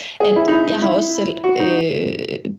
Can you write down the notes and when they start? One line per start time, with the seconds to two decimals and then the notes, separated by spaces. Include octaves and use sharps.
0.20 G#4
0.36 E4
0.48 D#4
0.52 E4
0.67 D#4
0.82 E4
1.44 F#4
1.60 D#4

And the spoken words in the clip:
at jeg har også selv øh,